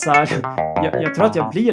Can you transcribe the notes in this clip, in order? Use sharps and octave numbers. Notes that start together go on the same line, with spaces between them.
F4
A4
G1
C3
D#2
F2
B1
C#4
G#2
A2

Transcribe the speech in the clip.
så här, jag, jag tror att jag blir